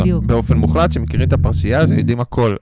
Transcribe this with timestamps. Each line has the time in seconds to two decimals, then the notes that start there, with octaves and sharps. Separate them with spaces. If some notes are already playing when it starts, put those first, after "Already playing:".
Already playing: C2 A#2 F3 G#3
0.48 D#2 D#3 A#3
1.15 F1 F2 C3 D#3
1.81 G2 D#3 A#3 C#4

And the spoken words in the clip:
בדיוק. באופן מוחלט, שמכירים את הפרשייה הזו, יודעים הכל.